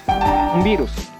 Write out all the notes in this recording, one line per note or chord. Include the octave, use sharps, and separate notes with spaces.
G3 G5
A5
D4 A#5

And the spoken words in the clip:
Un virus.